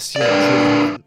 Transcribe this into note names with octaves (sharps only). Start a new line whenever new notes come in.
D4 A#4 B4 D5